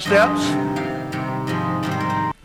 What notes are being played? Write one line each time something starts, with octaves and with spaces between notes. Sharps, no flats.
G2 D3 F3 G#3 D#5
C3 D#3 G3
C3 G3 F5
C3 D#3 G3
G#2 F3 G#3 D#5
G#2 D#3 G3 D5
C5
A#4
C5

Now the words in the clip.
steps. A